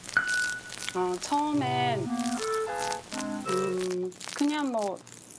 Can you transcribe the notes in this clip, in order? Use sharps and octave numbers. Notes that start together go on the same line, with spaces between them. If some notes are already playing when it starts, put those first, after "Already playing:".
F#6
A2 C3
A#3 B3
A4
G#4 B4 F5 G#5 A5
G#3 C4 D4
C#3 G4 A#4 C5 E6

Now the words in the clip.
어, 처음엔 음, 그냥 뭐